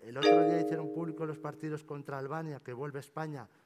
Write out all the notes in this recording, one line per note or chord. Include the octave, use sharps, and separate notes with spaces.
D#4 G#4 A#4 D5 F5